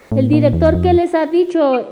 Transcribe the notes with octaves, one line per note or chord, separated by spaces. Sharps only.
A2
A#2
E2
F2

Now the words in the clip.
¿El director qué les ha dicho?